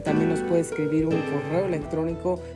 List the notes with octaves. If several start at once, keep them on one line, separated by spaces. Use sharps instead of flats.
G3 A3 B3 F#4 G4
A#4
D3 C4 G#4